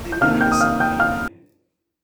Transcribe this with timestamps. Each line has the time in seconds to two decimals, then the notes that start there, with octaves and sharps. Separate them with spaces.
0.12 G6
0.21 C3 D#3 A#3 F5 F6
0.41 G5 G6
0.52 D#6
0.61 F5 F6
0.80 G5 G6
0.99 F5 F6